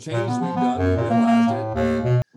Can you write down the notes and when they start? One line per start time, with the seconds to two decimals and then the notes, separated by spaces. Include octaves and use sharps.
0.12 A#2
0.28 B3
0.41 F3
0.56 B3
0.77 F#2
0.97 A#2
1.10 A#3
1.27 A#3
1.48 A2
1.74 D#2
2.04 B2